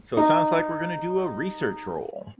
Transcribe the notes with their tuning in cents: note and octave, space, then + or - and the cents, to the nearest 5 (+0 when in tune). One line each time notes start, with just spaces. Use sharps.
D#4 -15